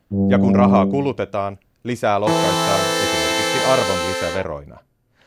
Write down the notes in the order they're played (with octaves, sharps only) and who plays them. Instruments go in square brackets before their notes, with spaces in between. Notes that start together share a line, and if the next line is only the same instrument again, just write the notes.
[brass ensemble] G2
[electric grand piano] E3 [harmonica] C4 A4